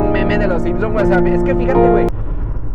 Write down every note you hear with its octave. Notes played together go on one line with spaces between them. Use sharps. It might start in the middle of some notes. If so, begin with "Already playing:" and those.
Already playing: A#2 F3 D#4 F4 G#4
A#2 F3
A#2 F3
G#4
A#2 F3 F4 A#4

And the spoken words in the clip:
un meme de los Simpsons, güey. O sea, es que fíjate, güey.